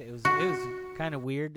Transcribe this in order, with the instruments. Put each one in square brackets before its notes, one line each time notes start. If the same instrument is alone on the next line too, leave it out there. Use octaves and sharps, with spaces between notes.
[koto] F#4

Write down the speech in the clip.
It was it was kind of weird.